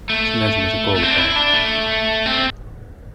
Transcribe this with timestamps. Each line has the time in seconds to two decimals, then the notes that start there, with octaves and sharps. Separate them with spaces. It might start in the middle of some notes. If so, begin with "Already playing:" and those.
0.10 A3
0.96 A3
1.03 C4
1.10 D4
1.18 E4
1.36 D4
1.54 A3
2.26 C4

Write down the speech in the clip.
sun ensimmäisen koulupäivän?